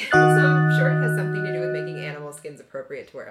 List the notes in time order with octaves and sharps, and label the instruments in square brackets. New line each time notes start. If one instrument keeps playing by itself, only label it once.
[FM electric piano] D#3 F#4 D#5 F#6 A6